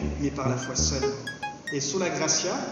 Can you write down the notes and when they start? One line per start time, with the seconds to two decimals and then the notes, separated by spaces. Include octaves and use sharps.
0.02 D2
0.46 B2
0.62 G6
0.79 D#2
1.02 G#4
1.27 G#6
1.43 G#5
1.67 A#6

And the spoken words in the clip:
mais par la foi seule. Et sola gratia,